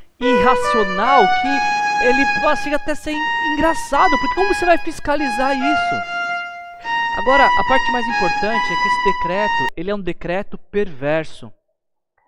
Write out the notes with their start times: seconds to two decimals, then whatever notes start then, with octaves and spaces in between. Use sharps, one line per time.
0.23 B4
0.64 D5
1.06 F#5
1.47 G#5
3.13 A#5
3.96 B5
4.37 G#5
5.19 G#5
5.62 F5
6.03 F5
6.85 A#5
7.28 B5
7.68 A#5
8.10 G#5
8.52 B5
9.36 A#5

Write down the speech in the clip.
irracional que ele chega até ser engraçado, porque como você vai fiscalizar isso? Agora, a parte mais importante é que esse decreto, ele é um decreto perverso.